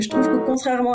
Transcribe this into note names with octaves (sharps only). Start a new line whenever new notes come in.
A2 F#3 A3 D#4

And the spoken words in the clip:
je trouve que contrairement